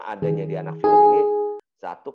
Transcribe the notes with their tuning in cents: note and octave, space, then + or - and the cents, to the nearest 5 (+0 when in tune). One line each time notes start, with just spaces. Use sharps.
D#3 +30 G#4 -10
D#4 +0 G#4 +0